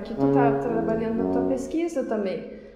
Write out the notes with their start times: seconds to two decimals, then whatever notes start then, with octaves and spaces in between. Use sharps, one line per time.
0.17 C#3
0.66 E2
1.15 F#2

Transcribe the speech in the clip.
Que tu está trabalhando na tua pesquisa também.